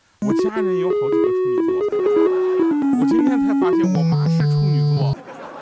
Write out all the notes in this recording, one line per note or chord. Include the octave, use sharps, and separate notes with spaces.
G#3
E4
F#4
F#4
G#4
E4
F#4
E4
F#4
G#4
G#4
F#4
G#4
E4
F#4
E4
D4
C#4
B3
C#4
E4
D4
C#4
F#4
E4
F#3
E3
D3
E3
D3
C#3